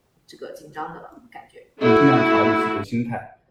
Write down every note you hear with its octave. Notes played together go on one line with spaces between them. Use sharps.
A3 E4 F#4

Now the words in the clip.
这个紧张的感觉。嗯，尽量调整自己的心态。